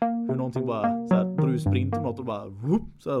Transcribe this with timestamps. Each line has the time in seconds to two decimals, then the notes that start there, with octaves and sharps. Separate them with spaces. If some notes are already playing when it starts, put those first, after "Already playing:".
0.02 A#3
0.29 C3
0.56 C3
0.84 A#3
1.11 F#3
1.38 D#3
1.66 G2
1.93 A#3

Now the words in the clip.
hur någonting bara så här, drar ut sprint om något och bara whoop, så här,